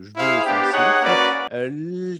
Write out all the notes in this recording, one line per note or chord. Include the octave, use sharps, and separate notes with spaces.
E4 G#4 C5 F5
B3 D4 G4
D#4 G#4 C#5 F#5
A#3 C#4 F#4 B4 D5